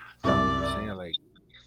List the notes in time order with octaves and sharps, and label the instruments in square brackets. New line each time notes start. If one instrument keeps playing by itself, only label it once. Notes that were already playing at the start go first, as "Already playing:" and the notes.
[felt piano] C2 F#2 [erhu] D5